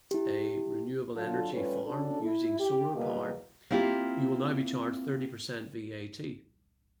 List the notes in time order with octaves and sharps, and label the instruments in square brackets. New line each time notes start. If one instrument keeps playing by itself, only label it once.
[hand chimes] E4 G4
[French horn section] D3 F#3 F4 A4
F3 G3 A3 C#4 F4 B4
C#4 D4 F#4 A4
E4
G4
E2 B2 G3 A#3
[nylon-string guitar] A#3 C4 E4 F4 G4